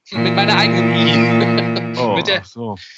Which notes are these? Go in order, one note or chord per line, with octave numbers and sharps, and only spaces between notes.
A#2 E3